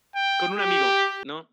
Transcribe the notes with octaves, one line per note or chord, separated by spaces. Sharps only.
G5
G4